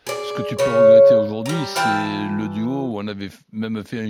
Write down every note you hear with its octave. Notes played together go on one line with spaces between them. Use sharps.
G#4 D5
C#3 C#5
G3 A#5
E3 F4 G5 A5